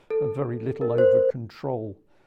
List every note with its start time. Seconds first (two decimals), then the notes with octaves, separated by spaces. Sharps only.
0.10 A4
0.81 A#4
0.98 C5